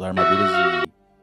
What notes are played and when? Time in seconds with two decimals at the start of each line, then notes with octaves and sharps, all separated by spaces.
0.17 F#4 E5
0.35 E5
0.53 F5